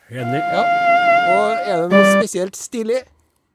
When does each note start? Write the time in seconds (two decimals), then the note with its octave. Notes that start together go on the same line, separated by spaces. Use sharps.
0.24 F5
1.91 G3 D5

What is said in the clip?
Enig. Ja. Og er det noe spesielt stilig?